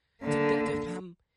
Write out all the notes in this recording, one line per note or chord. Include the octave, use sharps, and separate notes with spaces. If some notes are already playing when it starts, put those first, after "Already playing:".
D3 A#3